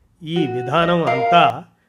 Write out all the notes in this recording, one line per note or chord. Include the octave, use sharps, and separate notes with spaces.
F#4
D#5
A#4 F5 A#5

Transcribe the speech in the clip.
ఈ విధానం అంతా